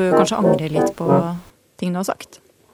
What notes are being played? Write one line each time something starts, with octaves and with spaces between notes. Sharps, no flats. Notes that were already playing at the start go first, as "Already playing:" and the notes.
D#3 G#3 C4 F4
E2 C3 D#3 F#3 A3
F2 D3 G3 B3 E4
F#2 C#3 F#3